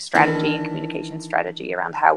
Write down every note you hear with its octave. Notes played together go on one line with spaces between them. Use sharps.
D#3 E3 D4 A4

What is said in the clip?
strategy and communication strategy around how